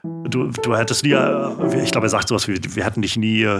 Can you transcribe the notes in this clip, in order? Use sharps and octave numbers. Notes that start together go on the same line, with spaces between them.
E3
A4
F#3 A3 B3 E4 G#4
F3 C#4 D#4 E4 F#4 G4
G7